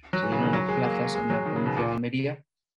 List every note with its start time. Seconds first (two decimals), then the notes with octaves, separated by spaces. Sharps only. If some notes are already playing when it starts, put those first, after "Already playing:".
0.13 F#3
0.22 E3
0.32 C#3
0.43 D#3
0.53 F#3
0.69 G#3
0.84 A#3
1.15 G#3
1.30 F#3
1.46 D#3
1.56 C#3
1.66 B2
1.77 A#2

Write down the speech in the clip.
Salieron unas plazas en la provincia de Almería